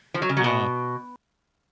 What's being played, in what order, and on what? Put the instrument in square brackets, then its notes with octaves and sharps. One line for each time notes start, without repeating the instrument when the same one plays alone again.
[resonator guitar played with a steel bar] F3
F#3
C#3
F#3
B2